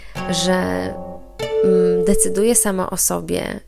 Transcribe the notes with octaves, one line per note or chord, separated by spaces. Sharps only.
F2 F#3 C#5
A4 D5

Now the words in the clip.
że decyduję sama o sobie.